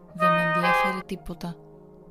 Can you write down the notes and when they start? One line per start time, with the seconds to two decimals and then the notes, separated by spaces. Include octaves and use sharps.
0.20 D#4 D#5
0.62 G4 C5 G#5